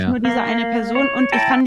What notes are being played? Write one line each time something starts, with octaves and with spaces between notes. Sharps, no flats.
A#3
C#5
E4 G5 A5 A#5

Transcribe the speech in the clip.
ja, ja. nur diese eine Person und ich kann